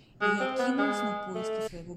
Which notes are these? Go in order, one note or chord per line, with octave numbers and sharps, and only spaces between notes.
G#3
C4
B3
G#3
A3